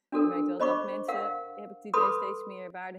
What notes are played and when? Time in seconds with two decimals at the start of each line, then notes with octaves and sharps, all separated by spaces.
0.12 D4 F#4 A4 A#4
0.60 C5 D#5 B5 C#6 D6
1.08 A#4 F5 F#5
1.94 A4 B4 B5 C6 D6 D#6